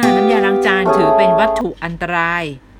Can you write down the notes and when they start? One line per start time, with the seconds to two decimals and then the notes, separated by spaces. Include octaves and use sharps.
0.03 B3 F4 G4
0.85 A3 C#4 G#4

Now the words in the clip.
น้ำยาล้างจานถือเป็นวัตถุอันตราย